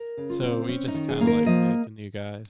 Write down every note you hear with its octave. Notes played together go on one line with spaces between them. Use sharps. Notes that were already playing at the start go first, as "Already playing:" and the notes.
Already playing: A#4
C#3
F4
C4
C#4
D#4
D#3
G#4
A#3
A#4
F3 D#5